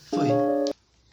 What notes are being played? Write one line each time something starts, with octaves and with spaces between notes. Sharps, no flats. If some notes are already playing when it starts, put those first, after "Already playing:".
D4 G#4 F5
C#5
D4 G#4 D5